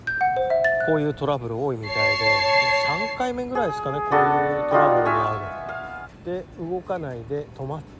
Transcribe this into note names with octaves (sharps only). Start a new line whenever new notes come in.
G6
F#5
C5
E5
A6
F#6
C#5 A5 C7
G#4
B3 D4 F#4 A4
G3 D#4 F4 F#4
E5 F5 G#5 C#6
F5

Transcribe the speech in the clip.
こういうトラブル多いみたいで3回目ぐらいですかねこういうトラブルに遭うの。で動かないで止まっ